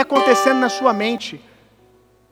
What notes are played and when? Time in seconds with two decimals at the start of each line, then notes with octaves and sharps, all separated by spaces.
0.15 G4 D5 C6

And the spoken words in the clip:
acontecendo na sua mente,